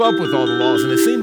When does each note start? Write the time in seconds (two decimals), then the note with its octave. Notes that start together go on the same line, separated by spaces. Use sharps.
0.03 E4 G4
0.25 D4 F#4
0.46 E4 G4
0.61 D4 F#4
0.75 E4 G4
0.89 E4 G4